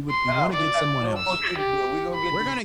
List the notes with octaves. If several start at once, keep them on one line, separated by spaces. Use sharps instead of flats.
C6
D5
E6
G4
B5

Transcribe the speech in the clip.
would we Nah, want to get someone else. want you to do it. We're gonna get We're gonna